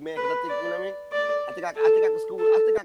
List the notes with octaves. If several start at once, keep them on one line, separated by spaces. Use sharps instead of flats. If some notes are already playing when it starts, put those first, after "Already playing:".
B4
D5
D5
A4
A4